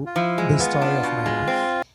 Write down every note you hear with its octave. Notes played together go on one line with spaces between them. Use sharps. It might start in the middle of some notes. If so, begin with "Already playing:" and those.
F4
F3 E4
G#3
E4
B3 F4
D4
B2
G#3
C4